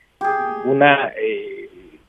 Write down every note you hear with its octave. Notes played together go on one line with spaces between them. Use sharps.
G4 G#4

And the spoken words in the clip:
ninguna eh,